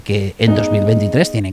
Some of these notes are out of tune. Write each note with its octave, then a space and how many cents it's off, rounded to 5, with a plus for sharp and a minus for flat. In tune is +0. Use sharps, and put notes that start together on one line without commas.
B3 +0 D#4 -5 G#4 +0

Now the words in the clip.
que en 2023 tiene